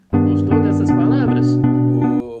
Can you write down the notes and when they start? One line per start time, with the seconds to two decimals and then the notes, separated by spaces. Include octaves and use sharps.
0.13 G2 D#3 B3 D4
0.50 G2 D#3 B3 D4
0.89 B2 B3 D4
1.26 B2 B3 D4
1.63 B2 B3 D4
2.02 B3 D4